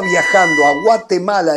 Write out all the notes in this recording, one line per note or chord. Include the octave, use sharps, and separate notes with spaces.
B5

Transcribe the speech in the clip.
viajando a Guatemala